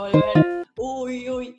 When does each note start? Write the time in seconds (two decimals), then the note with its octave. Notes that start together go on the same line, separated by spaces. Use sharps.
0.13 D#3 C5
0.35 D#3 F4